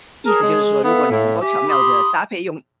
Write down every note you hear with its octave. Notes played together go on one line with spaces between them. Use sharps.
G#4 A#4 C#5 A5
G#3
B3 A4 E5 F5
A2
G4 E5 G#5
B5 C6 D#6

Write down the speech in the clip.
意思就是说，如果你能够巧妙的搭配用。